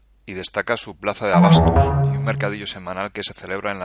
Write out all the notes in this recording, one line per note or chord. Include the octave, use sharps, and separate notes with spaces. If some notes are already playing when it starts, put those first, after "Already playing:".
F3
E3
E2
E2
C#3